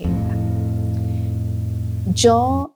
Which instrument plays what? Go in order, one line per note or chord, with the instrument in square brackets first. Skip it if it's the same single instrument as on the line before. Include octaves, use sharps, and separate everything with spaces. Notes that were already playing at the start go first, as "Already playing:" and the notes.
[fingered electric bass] F2 A2